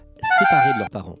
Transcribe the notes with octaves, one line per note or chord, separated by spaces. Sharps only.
A5
F#5
F5
G5